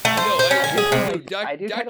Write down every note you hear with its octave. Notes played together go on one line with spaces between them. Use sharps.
A3
C5
C5
C#4
G#5
G#4
C3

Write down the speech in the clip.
No, I, I do kinda no, like- Doc- I do Dr.